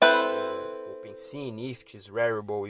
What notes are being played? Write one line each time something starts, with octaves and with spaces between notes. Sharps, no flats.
C4 E4 A4 B4 C5